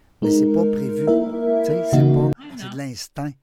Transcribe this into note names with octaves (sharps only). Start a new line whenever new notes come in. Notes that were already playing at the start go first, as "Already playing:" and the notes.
G#3 D#4 A#4
A#3 E4 A#4 E5
C#3 E3 A#3 D#4 F#4